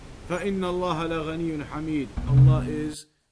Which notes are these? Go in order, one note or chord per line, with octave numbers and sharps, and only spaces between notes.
B3
C3
B3
B3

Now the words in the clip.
فإن الله لغني حميد Allah is